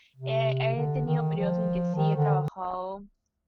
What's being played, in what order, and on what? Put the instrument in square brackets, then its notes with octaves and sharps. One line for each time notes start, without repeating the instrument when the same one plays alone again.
[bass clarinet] C3
D3
D#3
F3
D#3
D3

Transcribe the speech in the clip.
he, tenido periodos en que sí he trabajado